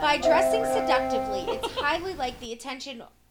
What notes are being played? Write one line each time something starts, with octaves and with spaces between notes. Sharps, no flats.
C4 E5 F#5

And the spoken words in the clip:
By dressing seductively, it's highly like the attention